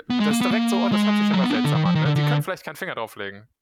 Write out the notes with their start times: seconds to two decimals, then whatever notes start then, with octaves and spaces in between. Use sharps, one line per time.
0.10 B3
0.20 G#3
0.31 A#3
0.41 B3
0.51 A#3
0.92 G#3
1.34 F#3
1.44 B3
1.50 D4
1.54 B3
1.64 D3
1.75 D#3
1.85 F3
1.95 D#3
2.05 D3
2.16 D3